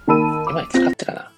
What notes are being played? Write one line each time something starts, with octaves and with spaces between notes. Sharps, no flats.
D#3 A#3 A5 B5 E6 D#7
D6
C4 F4 A#6